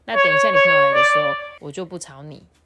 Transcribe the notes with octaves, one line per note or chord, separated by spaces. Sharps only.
C#5
C#5
D5